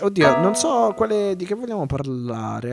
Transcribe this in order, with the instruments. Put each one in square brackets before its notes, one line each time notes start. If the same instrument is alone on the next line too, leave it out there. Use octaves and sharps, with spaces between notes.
[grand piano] B3 E5 A#5 D6 D#6 G#6